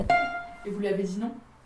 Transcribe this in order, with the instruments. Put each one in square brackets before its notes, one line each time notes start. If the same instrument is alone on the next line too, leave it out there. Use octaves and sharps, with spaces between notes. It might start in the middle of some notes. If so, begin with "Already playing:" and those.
[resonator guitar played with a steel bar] F5